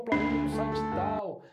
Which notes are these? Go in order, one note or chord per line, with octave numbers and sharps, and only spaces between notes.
D2 D4
D3
A3
A4
G2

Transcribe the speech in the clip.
planilha no site tal.